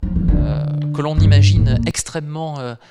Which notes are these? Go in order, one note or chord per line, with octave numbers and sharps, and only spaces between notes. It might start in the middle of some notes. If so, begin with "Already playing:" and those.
F3
E3
D3
G2
A2
A#2